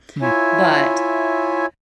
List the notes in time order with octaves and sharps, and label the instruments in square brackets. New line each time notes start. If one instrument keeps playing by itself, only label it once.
[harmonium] E4 F4 C#5 E5 G#5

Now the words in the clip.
Hmm. But